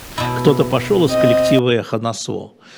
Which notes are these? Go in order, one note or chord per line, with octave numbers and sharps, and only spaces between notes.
B2 E4
C4 D#5